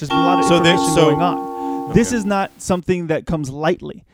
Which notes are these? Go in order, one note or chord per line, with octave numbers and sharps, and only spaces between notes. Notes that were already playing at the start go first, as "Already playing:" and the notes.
C#4 F4 A#4 G5 A5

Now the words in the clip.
There's been a lot of So there- information so- going on. This Okay. is not something that comes lightly.